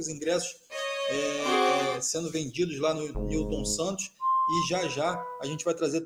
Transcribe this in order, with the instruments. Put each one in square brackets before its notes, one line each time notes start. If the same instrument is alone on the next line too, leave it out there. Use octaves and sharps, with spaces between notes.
[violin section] C#5 D#5
[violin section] C4 C5 D6 [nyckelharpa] F#4 G#4
[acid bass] F1 [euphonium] G#2
[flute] C6
B4
B4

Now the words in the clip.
os ingressos é, é, sendo vendidos lá no Newton Santos e já já a gente vai trazer